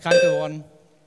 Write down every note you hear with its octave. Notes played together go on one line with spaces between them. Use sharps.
C5